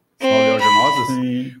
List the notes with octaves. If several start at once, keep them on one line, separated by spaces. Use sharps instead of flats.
C4
B5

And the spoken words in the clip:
são oleaginosas, Sim.